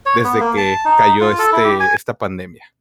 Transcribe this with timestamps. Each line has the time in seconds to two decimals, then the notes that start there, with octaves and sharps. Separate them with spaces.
0.06 C#5
0.24 B3
0.40 A#3
0.57 A5
0.85 D#4
1.21 F4
1.39 A4
1.52 E4
1.64 G4
1.80 G#5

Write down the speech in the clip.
desde que cayó este, esta pandemia?